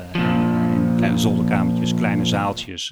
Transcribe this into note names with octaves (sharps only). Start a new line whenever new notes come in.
A#2 F3